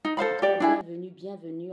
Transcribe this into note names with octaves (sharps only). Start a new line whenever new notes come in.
D#4
A4 C5 F5 B5
G4 D5
D4 E4 G#4